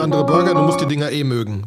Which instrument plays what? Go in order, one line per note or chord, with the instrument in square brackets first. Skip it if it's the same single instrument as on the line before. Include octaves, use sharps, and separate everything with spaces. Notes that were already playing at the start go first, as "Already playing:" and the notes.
Already playing: [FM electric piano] F3
C#4
[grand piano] D6
[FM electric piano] F3 [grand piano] C#6
[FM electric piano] C#4 [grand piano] C#6
[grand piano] C#6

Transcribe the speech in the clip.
andere Burger, du musst die Dinger eh mögen.